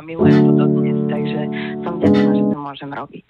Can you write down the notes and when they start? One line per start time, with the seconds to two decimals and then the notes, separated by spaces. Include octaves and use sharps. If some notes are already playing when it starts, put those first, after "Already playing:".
0.19 D3 F#3 A3
2.02 C#3 G#3 B3 D4 G#4